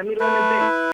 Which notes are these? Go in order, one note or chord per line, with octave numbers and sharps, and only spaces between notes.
A3 B4
E4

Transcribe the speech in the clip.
A mí realmente